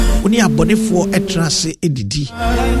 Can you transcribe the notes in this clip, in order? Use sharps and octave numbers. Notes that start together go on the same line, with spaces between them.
A3
G3
F#3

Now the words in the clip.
wo ne abɔnefoɔ ɛtena ase didi